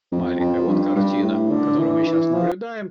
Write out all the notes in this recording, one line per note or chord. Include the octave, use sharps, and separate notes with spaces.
F2
F2
G2
G2
A2
D3
E3
E3
F3